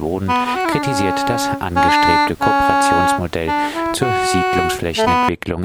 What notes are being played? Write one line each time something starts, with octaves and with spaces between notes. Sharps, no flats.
B3
B3
F#4
E4
D4
C#4
C#4
D4
C#4
D4
E4
F#4
A3
B3